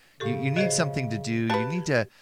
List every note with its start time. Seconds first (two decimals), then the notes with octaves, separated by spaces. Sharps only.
0.20 A2 C#3 G4 A4
0.56 F#4 G#4 C5 C#5 D#5
1.50 F#4 G4 B4 F5 A5